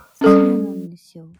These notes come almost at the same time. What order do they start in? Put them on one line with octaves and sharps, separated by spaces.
C#4 A4 G3